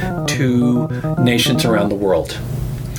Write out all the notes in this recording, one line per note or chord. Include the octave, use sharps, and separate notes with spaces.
F#3
F3
D#3
D3
B2
A#2
D3
D#3
B2
D#3
F3
B2
D3
D#3
F3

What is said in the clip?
to nations around the world